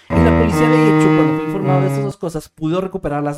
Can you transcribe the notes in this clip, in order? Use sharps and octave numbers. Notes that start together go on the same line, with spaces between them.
E2
D#3
C#3